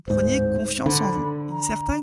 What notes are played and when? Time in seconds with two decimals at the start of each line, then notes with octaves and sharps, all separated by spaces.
0.08 D1 G#2 C5
0.86 D3 B5
1.51 A#5